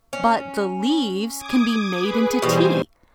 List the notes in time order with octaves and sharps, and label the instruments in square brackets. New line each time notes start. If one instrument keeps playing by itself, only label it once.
[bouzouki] C#4
[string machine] D6 D#6 G#6
G#4 B4
[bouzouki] B2 G3 [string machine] E3 C5 G#5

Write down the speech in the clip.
but the leaves can be made into tea.